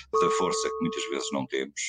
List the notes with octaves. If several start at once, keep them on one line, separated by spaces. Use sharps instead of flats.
A4 C#6 D#6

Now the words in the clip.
da força que muitas vezes não temos.